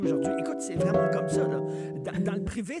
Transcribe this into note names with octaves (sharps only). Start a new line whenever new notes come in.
C#4 D#4 E4 G4 B4
E5 F#5
D#3 F3 F#3 G4 C#5
G4 G#4 B4 C#5 E5 F5
D#3 D#4 G4
F3 G3